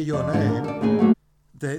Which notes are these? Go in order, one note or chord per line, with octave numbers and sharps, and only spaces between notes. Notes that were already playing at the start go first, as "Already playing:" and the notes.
F2 D5
G#2 D3
A#4
A4 D5
D#2 A2 D#4 G#4 G#5
F#3 A3 A#3